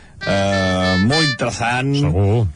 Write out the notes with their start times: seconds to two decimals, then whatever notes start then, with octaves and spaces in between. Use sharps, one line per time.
0.21 G4
0.52 A4
0.81 A4
1.11 D5